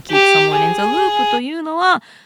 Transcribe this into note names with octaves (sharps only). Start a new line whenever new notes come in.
G4
G#4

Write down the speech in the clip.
Keep someone in the loop というのは